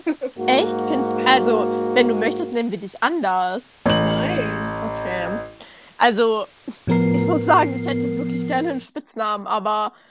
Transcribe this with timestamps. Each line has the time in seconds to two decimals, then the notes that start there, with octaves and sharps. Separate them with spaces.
0.38 G#2 A#3 F#4
3.86 A1 F#7
6.87 A2 F3 B3 A#4 C7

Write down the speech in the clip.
Echt? Find's, also, wenn du möchtest, nennen wir dich anders. Nein. Okay. Also, ich muss sagen, ich hätte wirklich gerne einen Spitznamen, aber